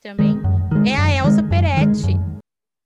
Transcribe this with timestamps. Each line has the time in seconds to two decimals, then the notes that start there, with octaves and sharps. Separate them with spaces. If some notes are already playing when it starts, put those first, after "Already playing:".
0.19 D#3 G#3
0.44 F#2
0.71 D#3 G#3
0.98 F#2
1.24 D#3 G#3
1.51 F#2
1.77 D#3 G#3
2.04 F#2